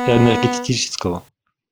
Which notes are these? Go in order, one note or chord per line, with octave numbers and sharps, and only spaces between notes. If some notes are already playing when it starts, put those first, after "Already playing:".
Already playing: B3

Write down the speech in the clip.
энергетического.